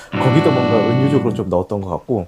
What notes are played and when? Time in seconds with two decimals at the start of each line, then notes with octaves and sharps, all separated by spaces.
0.13 B1 G#2 E3 D4 F#4